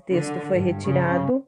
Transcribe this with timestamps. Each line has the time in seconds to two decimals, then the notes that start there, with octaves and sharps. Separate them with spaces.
0.10 D3
0.53 G2
0.85 C#3